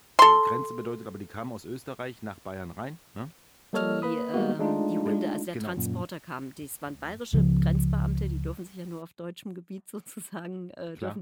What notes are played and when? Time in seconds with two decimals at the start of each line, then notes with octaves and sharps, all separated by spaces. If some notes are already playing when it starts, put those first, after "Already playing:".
0.19 A4 C6
3.73 G3 A#3 A4 C#5 D#5 F6
4.02 A#3 B4 B5 D#6
4.34 G3 G#3 A#3 B3 F#4
4.59 G#3 A3 D4 D#4 F4
5.77 F#2 A#2
7.33 C#2 C#3 E3 F3